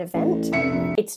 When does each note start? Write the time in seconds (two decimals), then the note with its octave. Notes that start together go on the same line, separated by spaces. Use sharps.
0.14 A1
0.52 F1 E5 C#7
0.72 A#1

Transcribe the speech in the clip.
event, it's